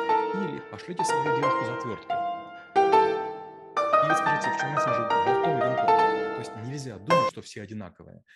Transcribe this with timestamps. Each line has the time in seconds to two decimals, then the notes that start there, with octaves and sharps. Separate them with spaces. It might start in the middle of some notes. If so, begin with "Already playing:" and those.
Already playing: A#4 A#5
0.09 A4 A5
0.99 A5
1.09 A#4 A#5
1.26 A#4 A#5
1.42 C5 C6
2.10 F5
2.76 G4 G5
2.92 A4 A5
3.77 D5 D6
3.93 D#5 D#6
4.10 G5 G6
4.26 A5 A6
4.44 A#5 A#6
4.59 G5 G6
4.77 D#5 D#6
4.87 D5 D6
5.10 A#4 A#5
5.26 G4 G5
5.43 F5
5.61 D#5
5.77 F5
5.88 A4 A5
5.99 A4 A5
7.10 C5 C6